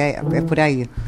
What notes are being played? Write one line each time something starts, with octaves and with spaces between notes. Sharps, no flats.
D3
E3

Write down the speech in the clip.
é, é por aí.